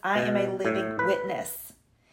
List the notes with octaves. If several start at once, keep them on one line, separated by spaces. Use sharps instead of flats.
B2
A2
B4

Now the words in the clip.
I am a living witness